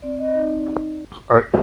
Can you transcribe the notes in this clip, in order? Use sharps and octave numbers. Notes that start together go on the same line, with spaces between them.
C4 D5
D#5
D#4 D5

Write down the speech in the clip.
or